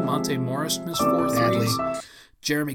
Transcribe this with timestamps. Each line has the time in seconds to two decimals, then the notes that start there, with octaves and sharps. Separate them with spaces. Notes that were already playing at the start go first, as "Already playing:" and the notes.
Already playing: C3 F3 G#3 E5 E6
0.94 E6
0.99 C3 E3 A3 D5 D6
1.18 D5 D6
1.36 D5 D6
1.55 E6
1.67 D6
1.79 E5 E6